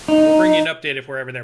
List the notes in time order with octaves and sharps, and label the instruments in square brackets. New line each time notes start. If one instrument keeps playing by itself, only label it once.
[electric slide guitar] D#4